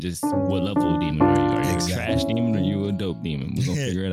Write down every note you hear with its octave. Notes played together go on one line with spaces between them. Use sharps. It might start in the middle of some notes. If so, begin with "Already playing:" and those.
D4
G2 C#4
F3 D4
G2 D4 F4
F3
F2 C#4 E4
D3 F3